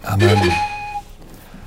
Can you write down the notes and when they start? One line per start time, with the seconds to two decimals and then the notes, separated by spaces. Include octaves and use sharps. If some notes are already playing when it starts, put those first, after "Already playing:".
0.20 F4
0.28 A4
0.35 G#5
0.42 F4
0.49 G#5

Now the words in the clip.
Amen.